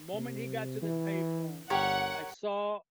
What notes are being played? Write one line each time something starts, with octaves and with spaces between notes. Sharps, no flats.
C3
E3
G1 G4 A#4 C#5 F#5